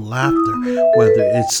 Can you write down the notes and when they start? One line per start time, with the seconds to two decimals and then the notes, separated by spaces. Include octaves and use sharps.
0.22 E4
0.36 D#6
0.54 B3
0.66 B4
0.77 E5
0.93 A4
1.06 B4
1.19 D#5
1.34 G5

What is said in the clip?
laughter, whether it's